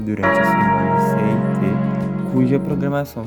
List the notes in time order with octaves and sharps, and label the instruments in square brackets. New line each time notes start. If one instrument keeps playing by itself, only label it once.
[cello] C#3 G#3 [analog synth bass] F#3 [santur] C#4 E4 A#4